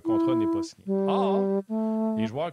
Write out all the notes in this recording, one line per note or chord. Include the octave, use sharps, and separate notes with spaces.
E4
G3
A3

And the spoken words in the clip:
contrat n'est pas signée. Or, les joueurs